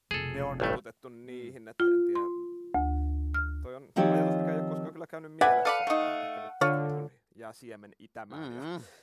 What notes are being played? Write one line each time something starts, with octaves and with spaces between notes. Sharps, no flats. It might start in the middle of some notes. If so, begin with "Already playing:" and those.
F1 B1 G#4 A4
A1 G2 A3
F4
C6
D2
F6
D#3 F3 C4 G4 C#5
B4 D5 E5 F#5 G#5
A4 D5 F5 B5 C#7 D#7
A3 D#4
D3 F4 C#5